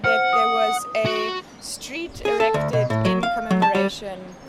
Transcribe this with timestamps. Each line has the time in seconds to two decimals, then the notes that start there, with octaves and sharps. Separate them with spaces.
0.04 C5 F#5 F6
0.33 D#6
1.06 F#4
2.25 G#4
2.40 A4
2.54 D2
2.73 B2
2.90 A2
3.05 F#3
3.23 F5
3.51 F#3
3.62 A5
3.75 G3